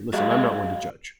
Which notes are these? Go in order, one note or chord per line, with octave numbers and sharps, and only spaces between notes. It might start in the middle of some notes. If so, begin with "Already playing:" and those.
F#3 G#3 F5
F#3 G#3